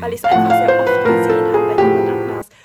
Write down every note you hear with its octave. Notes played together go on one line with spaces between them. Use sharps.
F5
A2 F3 F#5
F5
C5
B4
A2 F3 A#4
A4
G#4
A2 F3 G4